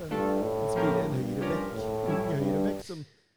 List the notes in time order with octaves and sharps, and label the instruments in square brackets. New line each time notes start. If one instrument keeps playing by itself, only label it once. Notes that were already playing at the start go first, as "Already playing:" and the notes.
[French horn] G2 [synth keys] A3 D4 F4 A4
[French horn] A2
[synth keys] F3 A#3 C#4 G4 A#4
[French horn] G2
[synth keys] F3 C#4 G4 A#4
[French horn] A2
[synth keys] G3 C#4 E4
[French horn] G2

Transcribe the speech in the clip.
En, en, spiller, en høyrebekk, ung høyrebekk, som